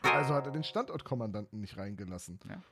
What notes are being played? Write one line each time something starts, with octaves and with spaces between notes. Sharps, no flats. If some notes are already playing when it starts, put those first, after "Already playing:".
F#4 A4 A#4 C5 D#5 G#5